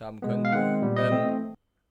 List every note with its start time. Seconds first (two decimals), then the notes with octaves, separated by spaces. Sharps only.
0.22 B2 G#3 B3
0.45 F5
0.52 D#3 G#3 C4 F#5
0.82 A#2 G3 B3
0.96 D#5
1.12 E3 A3 C4